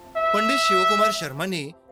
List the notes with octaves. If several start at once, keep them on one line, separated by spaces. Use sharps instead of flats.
E5